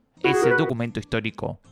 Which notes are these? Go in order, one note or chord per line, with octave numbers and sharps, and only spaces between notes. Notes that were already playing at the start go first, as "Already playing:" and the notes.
E4 F#4
G#4
F#4 A#4
B4